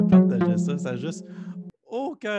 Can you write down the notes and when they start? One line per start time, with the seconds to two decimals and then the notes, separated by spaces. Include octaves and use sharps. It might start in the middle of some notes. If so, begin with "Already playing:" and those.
Already playing: F3 G#3
0.12 F#3
0.41 F3